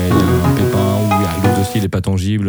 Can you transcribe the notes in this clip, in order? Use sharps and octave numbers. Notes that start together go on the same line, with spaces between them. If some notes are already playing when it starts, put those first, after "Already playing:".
Already playing: G#3
A#2 F#4
B2
C#3 G#3
B2
E4
G#4
A#2 B3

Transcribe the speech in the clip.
a- il y a Oh. un pépin ou il y a- le dossier n'est pas tangible.